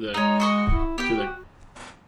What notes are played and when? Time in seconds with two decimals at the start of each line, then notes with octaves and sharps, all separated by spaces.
0.14 G#3 D#4 C#5
0.40 F#4 D#5 C#6
0.70 E4
0.98 B3 G4 G5
1.16 F#4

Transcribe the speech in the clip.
the to the